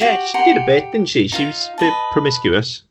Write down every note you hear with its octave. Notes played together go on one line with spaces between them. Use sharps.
F#4 G4
G4 F#5 A#5 C6
D#4 F4 F5
B4 D#5 A5